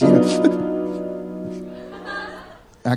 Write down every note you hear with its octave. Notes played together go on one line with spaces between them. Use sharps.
F#3 B3 D4 D#4 F4